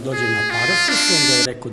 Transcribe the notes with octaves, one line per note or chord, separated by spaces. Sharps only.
G#4
F4
D4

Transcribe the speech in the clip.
dođe na Parastos, onda je rekao